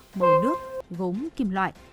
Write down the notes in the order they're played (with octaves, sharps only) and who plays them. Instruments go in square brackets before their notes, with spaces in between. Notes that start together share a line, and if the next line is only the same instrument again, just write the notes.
[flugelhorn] C5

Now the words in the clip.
màu nước, gốm, kim loại.